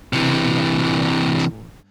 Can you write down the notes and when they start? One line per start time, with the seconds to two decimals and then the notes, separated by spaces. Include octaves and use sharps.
0.13 C3 E3